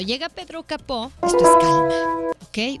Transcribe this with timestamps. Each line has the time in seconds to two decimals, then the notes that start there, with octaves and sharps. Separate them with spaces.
1.23 F4
1.33 B4
1.44 E4